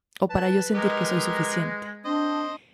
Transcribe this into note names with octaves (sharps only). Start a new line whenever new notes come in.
B4 A5
G#3 D#4 G4 A#4
C4 D4 C5 D#5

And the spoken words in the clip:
o para yo sentir que soy suficiente.